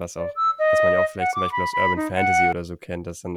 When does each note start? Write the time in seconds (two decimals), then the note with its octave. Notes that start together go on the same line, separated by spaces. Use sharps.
0.16 D5
0.36 E6
0.59 D#5
1.19 F#5
1.35 D6
1.52 B5
1.73 B5
1.96 D#4
2.15 F#5